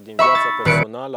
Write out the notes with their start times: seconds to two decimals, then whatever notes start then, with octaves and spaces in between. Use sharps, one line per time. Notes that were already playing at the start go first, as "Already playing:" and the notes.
0.19 E5 B5 C#6
0.35 A6
0.65 D#1 B4 C#7 D7